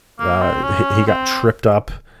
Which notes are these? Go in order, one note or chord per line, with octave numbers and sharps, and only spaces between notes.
A#3
C4
C#4
C4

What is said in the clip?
uh, he got tripped up